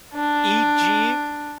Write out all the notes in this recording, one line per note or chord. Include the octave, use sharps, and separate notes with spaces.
D4